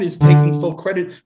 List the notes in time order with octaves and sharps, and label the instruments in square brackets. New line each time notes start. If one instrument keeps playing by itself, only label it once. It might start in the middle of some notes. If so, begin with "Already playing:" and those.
[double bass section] D3